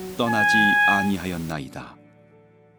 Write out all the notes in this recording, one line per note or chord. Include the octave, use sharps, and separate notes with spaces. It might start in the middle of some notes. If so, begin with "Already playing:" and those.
G#5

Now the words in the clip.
떠나지 아니하였나이다.